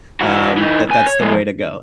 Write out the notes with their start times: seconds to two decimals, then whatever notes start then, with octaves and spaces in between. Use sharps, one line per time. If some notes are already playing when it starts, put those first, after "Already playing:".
0.21 E3 F#4
0.57 E3 D#4
0.89 C#2 G#5
1.07 C#5
1.21 F3 G#3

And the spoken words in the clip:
um that that's the way to go.